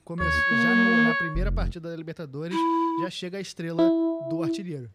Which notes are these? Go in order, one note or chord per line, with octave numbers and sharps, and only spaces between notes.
D#2 C#5
A#3
F1
E4
E4